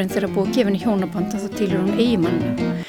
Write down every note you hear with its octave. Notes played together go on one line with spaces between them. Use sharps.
A#3 D4 G4
F3
A3 C4 F4 A4
F3
A#3 D4 F#4
F3
G#3 B3 D#4 F#4
G3
B3 D#4
E3
G#3 C#4 E4
E2
B2 F#3 A#3
A#2
F3 A#3 D#4